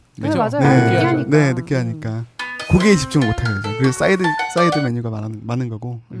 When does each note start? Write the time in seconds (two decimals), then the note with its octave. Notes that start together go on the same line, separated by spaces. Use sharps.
0.65 A2 C3 A#3 F#5
2.39 B3
2.59 D#5
2.80 C4
3.21 F4
3.45 F6
3.64 A4
3.84 F#4
4.24 A5
4.39 F#5
4.57 D5
4.72 F#5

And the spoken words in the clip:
네, 그죠? 맞아요. 네. 느끼하니까. 네, 느끼하니까 고기에 집중을 못 하게 되죠. 그래서 side side 메뉴가 많은 많은 거고 음.